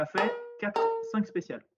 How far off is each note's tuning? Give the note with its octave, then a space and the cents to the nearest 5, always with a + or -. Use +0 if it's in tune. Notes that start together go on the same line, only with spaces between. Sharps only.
A#4 +40
A#4 -45